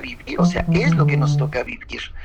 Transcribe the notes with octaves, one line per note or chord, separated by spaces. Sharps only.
F3
E3
E3
D3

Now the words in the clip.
vivir, o sea, es lo que nos toca vivir.